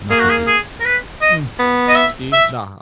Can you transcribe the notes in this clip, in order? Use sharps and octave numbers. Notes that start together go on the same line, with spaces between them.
A#3 G#4
F#4
G#4
G#4
A#4
B4
D#5
B3
D#5
E5
E5